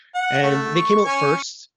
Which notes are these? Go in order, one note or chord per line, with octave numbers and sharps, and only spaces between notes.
F#5
A3
C#6
C#4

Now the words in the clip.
and they came out first.